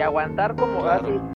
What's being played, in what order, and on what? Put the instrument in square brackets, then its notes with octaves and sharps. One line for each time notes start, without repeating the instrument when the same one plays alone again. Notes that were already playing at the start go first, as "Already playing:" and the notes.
Already playing: [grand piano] F#1 D#2 [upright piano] A4
[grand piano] D#3
D#2
D#2
[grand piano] C4 [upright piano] A#4
[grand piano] A1
A1
A1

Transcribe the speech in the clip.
aguantar como así,